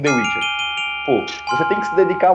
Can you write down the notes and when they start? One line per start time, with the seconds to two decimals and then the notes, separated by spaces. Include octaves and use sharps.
0.07 G#5 D6 F6 C7 D#7
0.24 D7 F7
0.41 D#7 G7
0.59 D#7 G7
0.77 D7 F7
1.47 G#5 C6 F6